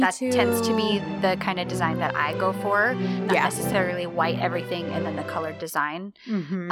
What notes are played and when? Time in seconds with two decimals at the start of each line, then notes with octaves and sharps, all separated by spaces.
0.22 G2 F#3 A5
0.86 E2 D#3 G3
1.52 E2 B2 F#3
1.84 C5
2.16 A2 G3 B4
2.49 G4
2.81 B2 F#3 G4
3.15 A4
3.46 E2 C3 E3 G3 G4
4.11 B2 G3
4.44 B4
4.77 G2 E3 G3 C5
5.09 E5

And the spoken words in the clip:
that too. tends to be the kind of design that i go for not Yeah. necessarily white everything and then the colored design Mhm.